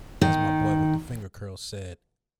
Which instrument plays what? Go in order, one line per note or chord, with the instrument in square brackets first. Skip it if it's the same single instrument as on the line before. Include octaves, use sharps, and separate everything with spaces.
[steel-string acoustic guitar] D#3